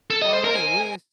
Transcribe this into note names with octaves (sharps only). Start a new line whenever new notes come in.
A4
D#5
C5
A#4
G#5